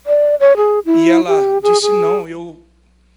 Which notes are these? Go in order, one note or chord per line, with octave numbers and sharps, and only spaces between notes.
D5
C#5
G#4
E4
G4
G#4
G#4